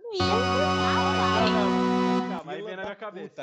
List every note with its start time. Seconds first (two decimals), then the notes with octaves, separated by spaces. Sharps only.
0.20 F#2 C#4 F#5 D#6
1.40 F#3 B3